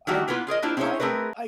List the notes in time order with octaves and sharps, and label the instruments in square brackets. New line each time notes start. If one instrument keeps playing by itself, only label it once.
[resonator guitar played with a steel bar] D#3 E3 A3 F#4 G4
A#3 B3 E4 F4 B4
F4 G#4 A#4 D#5
A#3 D4 E4 F4 G4 C5
C4 C#4 E4 G#4 C5 C#5
A3 C4 G#4 A#4 B4